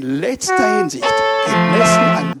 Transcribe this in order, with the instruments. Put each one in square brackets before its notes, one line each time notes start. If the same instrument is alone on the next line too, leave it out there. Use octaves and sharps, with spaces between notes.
[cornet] F#4
[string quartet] A4 [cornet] C#5
[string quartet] F3 A3
[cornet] E5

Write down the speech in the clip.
letzter Hinsicht gemessen an